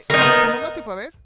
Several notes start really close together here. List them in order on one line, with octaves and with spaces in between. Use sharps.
A#4 D#4 C4 B3